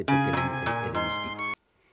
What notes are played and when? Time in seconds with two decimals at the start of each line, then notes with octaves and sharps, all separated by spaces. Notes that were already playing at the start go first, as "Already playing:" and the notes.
0.08 C#3 G#5
0.33 A#2
0.37 C3
0.51 G#5
0.66 A#2
0.94 G#2 C6
1.38 C#6